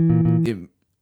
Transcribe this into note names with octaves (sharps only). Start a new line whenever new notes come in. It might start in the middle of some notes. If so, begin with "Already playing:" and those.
Already playing: E3
A#2
A#2